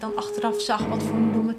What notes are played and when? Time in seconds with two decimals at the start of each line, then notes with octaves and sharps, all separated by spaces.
0.06 G#4
0.80 G#2 D#3 A3 D#4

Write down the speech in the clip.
dan achteraf zag wat voor een domme